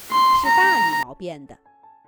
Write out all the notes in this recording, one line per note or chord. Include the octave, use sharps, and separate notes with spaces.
C6
A#5